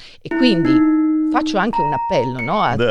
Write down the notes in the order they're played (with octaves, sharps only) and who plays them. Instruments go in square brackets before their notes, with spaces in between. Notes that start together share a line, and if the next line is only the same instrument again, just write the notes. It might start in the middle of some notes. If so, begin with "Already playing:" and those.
[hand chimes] E4
D#4
A#5
C#7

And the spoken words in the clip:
E quindi faccio anche un appello no, a Dai.